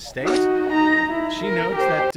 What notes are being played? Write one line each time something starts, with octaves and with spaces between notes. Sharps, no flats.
D#4 F#4
D#4 A#5
E4
A#4
G4 C5